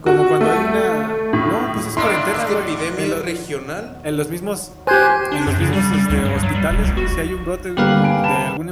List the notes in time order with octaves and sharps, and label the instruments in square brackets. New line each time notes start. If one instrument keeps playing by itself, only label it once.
[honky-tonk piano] F#4
A3
A2
[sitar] G#2 A#3 D4 [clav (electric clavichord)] E4 D#5 [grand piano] C6
[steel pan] G4 C5 [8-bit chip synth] G#5 F#6 G#6
[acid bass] D4
F#2
C#3
G3
G3
D2
G2
F#3
G3
E1
C#2
F#4
[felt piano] G2 D3 A#3 [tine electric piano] G4 B4 F5
[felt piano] G#5 D7
A5 B5 E7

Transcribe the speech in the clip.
como cuando hay una. No, pues es cuarentena, Es que güey. epidemia En los- regional. En los mismos. En los mismos es este, hospitales, güey, si hay un brote de, un- de alguna